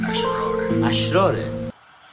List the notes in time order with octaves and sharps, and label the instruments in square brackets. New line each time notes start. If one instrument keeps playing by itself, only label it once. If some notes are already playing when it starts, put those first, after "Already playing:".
Already playing: [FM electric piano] A#2 F3 A3
A4
A#4
C5
A2 E3 A#3